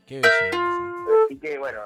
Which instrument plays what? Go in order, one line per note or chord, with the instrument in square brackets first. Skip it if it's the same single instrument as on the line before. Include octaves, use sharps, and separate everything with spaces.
[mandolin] A#4 E5 G6
F4
[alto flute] A4